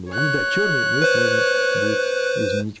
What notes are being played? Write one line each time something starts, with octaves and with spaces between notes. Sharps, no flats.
C#5 F#6
B4 C5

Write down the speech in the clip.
была. Они, да, черные, но их можно будет изменить